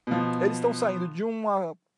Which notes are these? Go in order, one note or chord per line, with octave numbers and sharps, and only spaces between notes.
B2 F3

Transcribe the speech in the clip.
eles estão saindo de uma